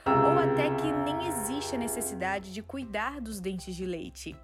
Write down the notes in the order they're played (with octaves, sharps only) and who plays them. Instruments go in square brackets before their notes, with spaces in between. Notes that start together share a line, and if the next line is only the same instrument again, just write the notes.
[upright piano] C#2 C3 A#5 E6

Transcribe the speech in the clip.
ou até que nem existe a necessidade de cuidar dos dentes de leite.